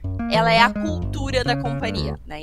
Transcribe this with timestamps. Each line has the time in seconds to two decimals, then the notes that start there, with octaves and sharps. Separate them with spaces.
0.04 F#2
0.19 A#3
0.34 E3
0.57 G#3
0.76 G#3
0.88 F2
1.02 G1
1.29 G1
1.46 C#3
1.65 C#3
1.82 G2
1.97 D2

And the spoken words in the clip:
ela é a cultura da companhia, né?